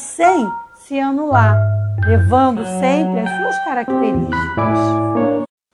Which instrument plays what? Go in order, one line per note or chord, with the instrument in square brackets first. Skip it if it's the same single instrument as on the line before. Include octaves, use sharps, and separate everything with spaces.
[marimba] A#5 F6
G#2 E5 F6
F#2 G6
[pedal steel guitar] F#3
G5
[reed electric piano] C4 G4
E2
B5 F#6
A2 E4 D5 G#5 D6
A#3 D4 C#5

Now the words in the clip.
sem se anular, levando sempre as suas características.